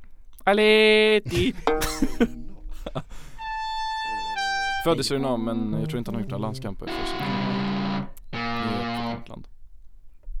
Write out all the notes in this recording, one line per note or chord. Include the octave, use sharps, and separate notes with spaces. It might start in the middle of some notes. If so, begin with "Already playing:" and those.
D#3
A5
G5
B3
D#3
G3
C3
E4 F#4
C#3 G3
A#2